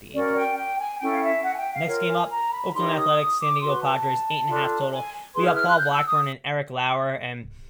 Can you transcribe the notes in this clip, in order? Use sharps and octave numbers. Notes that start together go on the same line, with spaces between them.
C#4 F#4 A#4 D5
G5
G5
G#5
C#4 E4 A4 G5
F5
E5
F#5
G#5
G5
F5
F4 A#4 C#5
G#5
A#5
B5
D#4 G4 A#4 C#5 C6
D#6
D#6
D6
F#4 B4 C6
A5
D4 F4 A4
G#5
E4 G#4 B4 C6
F6
F6
F#6
G6
E6
D#6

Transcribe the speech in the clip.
the Angels. Next game up, Oakland Athletics, San Diego Padres, eight and a half total. We got Paul Blackburn and Eric Lauer, and